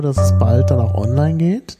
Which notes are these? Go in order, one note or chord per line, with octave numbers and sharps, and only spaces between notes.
F#2 D5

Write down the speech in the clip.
dass es bald dann auch online geht,